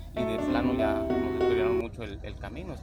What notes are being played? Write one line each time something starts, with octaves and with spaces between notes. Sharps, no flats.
F#3 A3
D4
C4
C3
E4
C3 F#4
F#4
F#3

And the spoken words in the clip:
y de plano ya nos deterioraron mucho el, el camino.